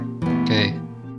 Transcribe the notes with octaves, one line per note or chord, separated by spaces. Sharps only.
E3 A3 B3